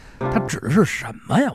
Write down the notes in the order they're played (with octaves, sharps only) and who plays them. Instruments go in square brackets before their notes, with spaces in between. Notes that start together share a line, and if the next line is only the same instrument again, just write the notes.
[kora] C3 G3 D4 F4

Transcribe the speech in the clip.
它指的是什么呀？